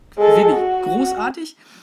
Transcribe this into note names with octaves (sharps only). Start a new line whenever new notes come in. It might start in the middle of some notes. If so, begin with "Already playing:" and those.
G#3 A4
F#4